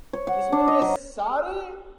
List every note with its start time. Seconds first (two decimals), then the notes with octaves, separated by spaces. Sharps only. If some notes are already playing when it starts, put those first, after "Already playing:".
0.13 C#5
0.27 F#5
0.52 D4
0.68 D#5
0.82 F#3